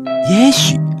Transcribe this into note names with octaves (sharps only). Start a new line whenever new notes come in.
E5
D#3